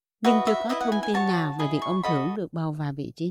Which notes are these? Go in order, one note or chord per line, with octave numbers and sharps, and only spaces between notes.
F#4 B4 D#5 E5
E5
E4 B4 D#5 E5
F#5
G#5
G#5
F#4 C#5 A5
E4 G#4 D#5 B5
C#6
F#4 A4 D#5 B5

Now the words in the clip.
nhưng chưa có thông tin nào về việc ông Thưởng được bầu vào vị trí